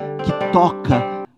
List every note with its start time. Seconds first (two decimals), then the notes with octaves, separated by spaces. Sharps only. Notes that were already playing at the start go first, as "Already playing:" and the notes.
Already playing: D3 G3
0.19 C4
0.29 D4
0.41 G3 C4
0.91 G3 C4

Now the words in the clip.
que toca